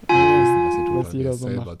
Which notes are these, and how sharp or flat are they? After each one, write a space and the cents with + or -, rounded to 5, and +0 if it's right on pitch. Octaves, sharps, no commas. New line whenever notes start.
F4 +5 G#5 +15